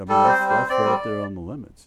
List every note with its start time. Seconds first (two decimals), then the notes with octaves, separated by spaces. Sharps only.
0.08 G3 A4
0.24 C4
0.29 C5
0.39 G3
0.49 C5
0.54 C4
0.69 C4 D5
0.85 G3